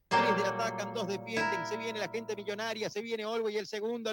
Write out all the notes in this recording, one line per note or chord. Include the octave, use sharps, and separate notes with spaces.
A#2 F#3 G3 A#3 A4
E4 A#4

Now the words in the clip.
tres de atacan, dos defienden, se viene la gente millonaria, se viene Always el segundo